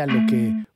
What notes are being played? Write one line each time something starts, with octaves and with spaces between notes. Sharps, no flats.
A3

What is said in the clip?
a lo que